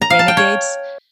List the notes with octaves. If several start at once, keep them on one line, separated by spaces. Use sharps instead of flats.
A#5
F5
A5
G5
C#5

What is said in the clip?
Renegades.